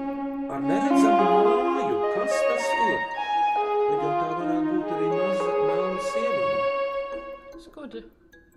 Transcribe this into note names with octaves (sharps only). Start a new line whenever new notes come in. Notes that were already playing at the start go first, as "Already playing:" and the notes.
Already playing: C#4
C#4
F4
G#4
F4
G#4
D#5
C#5
A#5
G#5
G#4
F4
D#4
G#4
C#5
G#4
C#5